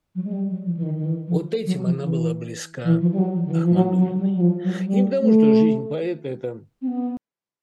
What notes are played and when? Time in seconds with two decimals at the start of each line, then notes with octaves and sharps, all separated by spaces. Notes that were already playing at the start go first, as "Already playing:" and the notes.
0.15 F#3
0.24 G#3
0.33 G3
0.50 F#3
0.65 F3
0.77 E3
0.83 D#3
0.97 D#3
1.05 E3
1.27 F3
1.66 F#3
1.84 F3
2.00 E3
2.84 E3
3.01 F3
3.13 G3
3.19 F#3
3.34 F3
3.46 D#3
3.51 E3
3.64 F3
3.75 F#3
3.96 F#3
4.18 G3
4.35 F#3
4.41 F3
4.63 F#3
4.86 G3
5.20 A3
6.82 C4
6.87 B3